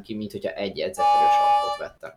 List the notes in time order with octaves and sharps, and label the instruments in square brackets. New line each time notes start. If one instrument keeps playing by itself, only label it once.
[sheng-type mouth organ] D5 [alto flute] G#5